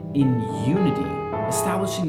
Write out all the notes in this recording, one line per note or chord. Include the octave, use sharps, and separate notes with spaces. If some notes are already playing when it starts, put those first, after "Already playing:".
Already playing: G#2 E3 G3
A4
F#2 D#3 G3 A4
G#4
G#4
A2 F3 G#3 A4
G#4